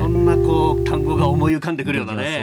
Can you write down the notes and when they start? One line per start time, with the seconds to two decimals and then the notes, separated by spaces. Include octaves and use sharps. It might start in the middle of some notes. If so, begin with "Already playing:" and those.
Already playing: C2 A#2 G4
0.15 F4
0.27 G4
1.15 F2 C3 E3 F4